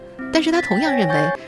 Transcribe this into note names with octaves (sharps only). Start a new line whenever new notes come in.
C4
A6 B6
G5
C#5 G#5 A#6
C#5 F#5 G#5 C#6 G6 A6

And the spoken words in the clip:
但是他同样认为